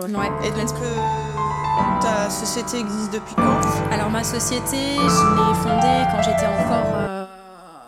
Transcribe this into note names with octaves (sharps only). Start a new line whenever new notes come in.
E1 D2 D3 C6
A5
C6
B5
A5
B1 B2 G3 B5
A1 G2 D3 G3 D4 D6
G1 F2 D3 F3 D6
E6
D6
A5
F5
G5
G5
F5
E5
D5
A1 G2 D3 A3 E5